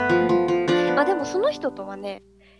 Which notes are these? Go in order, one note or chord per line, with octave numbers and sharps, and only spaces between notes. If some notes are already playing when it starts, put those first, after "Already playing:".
Already playing: A3 B3 B4
F3
F3
F3
F3 D4 D5
B3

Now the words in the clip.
うん。まあでもその人とはね